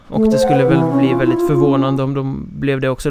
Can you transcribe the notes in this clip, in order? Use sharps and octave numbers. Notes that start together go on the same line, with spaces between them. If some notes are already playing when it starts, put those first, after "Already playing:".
A3
C5
F#5
B4
E3
C#4
F4
E4
F4
C#4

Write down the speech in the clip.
Och det skulle väl bli väldigt förvånande om de blev det också.